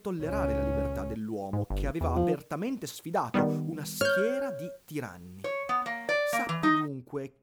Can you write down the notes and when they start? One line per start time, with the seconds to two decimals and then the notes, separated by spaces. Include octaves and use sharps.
0.23 C#2 C#4
1.53 G#2
1.70 G1
2.01 E2
2.16 F3
3.34 D#3 G3 B3
4.01 C#5 F6 G6
5.44 C#5
5.69 B3
5.86 A#3
6.09 D5
6.33 A#3
6.49 E3
6.63 D#4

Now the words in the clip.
tollerare la libertà dell'uomo, che aveva apertamente sfidato una schiera di tiranni. Sappi dunque